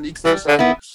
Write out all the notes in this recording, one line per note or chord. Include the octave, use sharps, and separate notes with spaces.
E3 G3
D3
B3 E4